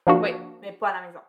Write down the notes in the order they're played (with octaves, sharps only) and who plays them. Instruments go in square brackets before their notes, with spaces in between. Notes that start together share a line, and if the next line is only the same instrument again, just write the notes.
[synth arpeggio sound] F3 A#3 D4 F#4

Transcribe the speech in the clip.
Oui. Mais pas à la maison.